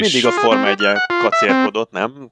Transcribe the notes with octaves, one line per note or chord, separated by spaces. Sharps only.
F4
G#4
C4
G4
F6
F#5
F4
E5
C4